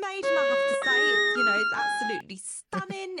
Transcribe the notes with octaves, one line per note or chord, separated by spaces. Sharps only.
C#5
G#4 A#6
F6
G#5